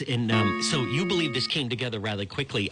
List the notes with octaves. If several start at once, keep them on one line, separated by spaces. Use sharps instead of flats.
A3 F4 C#5 D#6 A#6 C#7